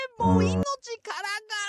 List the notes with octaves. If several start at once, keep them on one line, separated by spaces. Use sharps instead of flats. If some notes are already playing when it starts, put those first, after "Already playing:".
F#2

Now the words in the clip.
もう命からがら